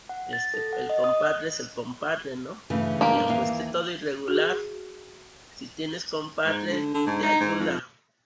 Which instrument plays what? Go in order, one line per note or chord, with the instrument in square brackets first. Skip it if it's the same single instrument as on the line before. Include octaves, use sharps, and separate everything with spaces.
[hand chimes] F#5
A6
A4
F#5
D#5
D#6
F#6
[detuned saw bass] G2 [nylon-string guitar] C#3 E3 A3
[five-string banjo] A#3 G4
[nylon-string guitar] D#2 E3 F5
[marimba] F#4 G#4
[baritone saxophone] G#2
D3
D3
G#2
D#4
G#2
F2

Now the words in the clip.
este, el compadre es el compadre, ¿no? Y aunque esté todo irregular, si tienes compadre, te ayuda.